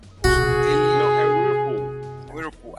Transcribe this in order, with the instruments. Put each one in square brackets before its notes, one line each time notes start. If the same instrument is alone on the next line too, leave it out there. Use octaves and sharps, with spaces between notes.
[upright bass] C3 [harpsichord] F#4 [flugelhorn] G#4